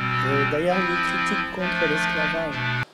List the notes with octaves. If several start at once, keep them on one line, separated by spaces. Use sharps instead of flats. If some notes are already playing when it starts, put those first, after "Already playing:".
Already playing: B2 G3 C4
F3 C4 E4
F3 A3 D4
B2 A3 D4